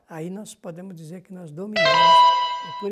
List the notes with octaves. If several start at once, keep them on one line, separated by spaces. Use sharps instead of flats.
E5
C5
B5